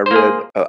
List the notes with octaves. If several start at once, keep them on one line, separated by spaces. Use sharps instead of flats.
A#3 G#4 C5